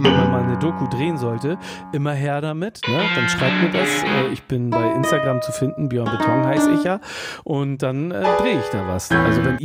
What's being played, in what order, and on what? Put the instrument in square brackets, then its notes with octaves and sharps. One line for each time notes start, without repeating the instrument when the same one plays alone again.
[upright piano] F#2 F#7 [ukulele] G4 B4
[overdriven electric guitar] B4
F3
F#3 D4
D3 G#4
C#3 G#3
[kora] E4
D#5
C#4
D#4
D4
[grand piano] G4 G#4 B4 D5 G#5 A5
E2 A2 C#4 B4 G6 G#6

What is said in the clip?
die Mhm. man mal eine Doku drehen sollte, immer her damit. Ne? Dann schreibt mir das. Ich bin bei Instagram zu finden. Björn Beton heiße ich ja. Und dann äh, drehe ich da was. Also wenn ihr